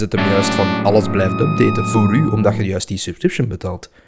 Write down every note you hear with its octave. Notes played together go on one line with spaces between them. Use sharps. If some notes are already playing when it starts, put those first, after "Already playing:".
A2 F#3 G#3 A3 C#4 D4
D#6